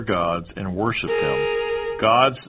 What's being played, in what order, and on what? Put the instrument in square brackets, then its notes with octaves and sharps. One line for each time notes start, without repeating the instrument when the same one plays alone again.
[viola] G#4 A#4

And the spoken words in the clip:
gods and worshipped them, gods